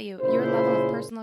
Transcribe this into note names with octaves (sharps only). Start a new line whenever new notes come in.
A#2 C#3 G#3 E4 C5